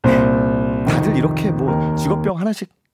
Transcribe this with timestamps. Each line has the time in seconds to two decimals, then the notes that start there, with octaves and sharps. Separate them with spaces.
0.04 C2 A#2 C5
0.86 F2 C3 D#3
1.68 D#2 D#3 A#4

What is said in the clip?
네. 다들 이렇게 뭐 직업병 하나씩